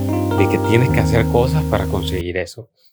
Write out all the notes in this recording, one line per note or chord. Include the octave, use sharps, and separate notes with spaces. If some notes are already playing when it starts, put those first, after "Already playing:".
Already playing: G2 G3 C4
D#4
F4
A#4
G4
A#4
D#2 D#3 C4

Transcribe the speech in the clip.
de que tienes que hacer cosas para conseguir eso.